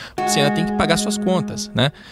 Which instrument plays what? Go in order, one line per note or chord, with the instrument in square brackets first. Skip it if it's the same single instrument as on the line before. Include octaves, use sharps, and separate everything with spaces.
[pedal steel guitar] G#3 [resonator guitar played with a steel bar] F#4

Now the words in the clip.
Você ainda tem que pagar suas contas. Né?